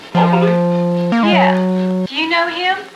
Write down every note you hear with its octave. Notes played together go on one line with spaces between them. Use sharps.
F3
A#3
G#3
F#3